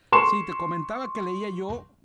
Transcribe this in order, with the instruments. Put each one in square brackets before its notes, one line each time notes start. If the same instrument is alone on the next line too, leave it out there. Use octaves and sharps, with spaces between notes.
[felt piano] C6 C#6 E7